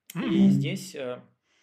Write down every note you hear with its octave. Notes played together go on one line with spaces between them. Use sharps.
E4
G3
C#3